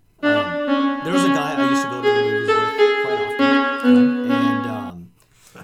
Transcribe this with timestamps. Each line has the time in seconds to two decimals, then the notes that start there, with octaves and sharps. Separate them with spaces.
0.23 D4
0.68 C#4
1.14 C#4
1.58 C#4
2.03 G#4
2.48 A4
2.79 G#4
3.09 G#4
3.39 C#4
3.83 B3
4.29 C#4